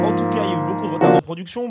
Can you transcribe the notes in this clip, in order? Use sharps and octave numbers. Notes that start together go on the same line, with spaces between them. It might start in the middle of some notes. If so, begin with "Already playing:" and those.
Already playing: G#2 F3 A#3
C#3 F3 A#3 D4 F#4